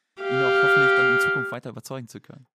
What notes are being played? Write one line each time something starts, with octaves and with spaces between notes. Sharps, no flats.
G4 F5